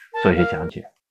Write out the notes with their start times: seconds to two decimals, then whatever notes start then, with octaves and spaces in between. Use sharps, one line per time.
0.13 A#4 A5
0.36 F5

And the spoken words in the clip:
做一些讲解。